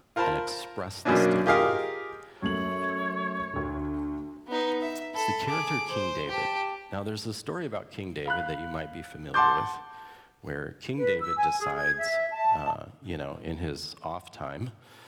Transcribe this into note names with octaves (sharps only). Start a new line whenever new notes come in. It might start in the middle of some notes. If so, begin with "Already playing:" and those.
F4 A#4 C5 A5 B5
F#2 B2 F#3 A#3 C#4 D4
F4 G4 G#4 A#4 D#5 F5
F#2 A3 C#5 F#7
D2 D3
B3 D#4
E5
A4 B5
G#4 D6
C5
G4 A5
F5 B5 F#6
F#5 A5 C6 D6 G6
B4
E6
G#5
G#4
G#6
E5
A5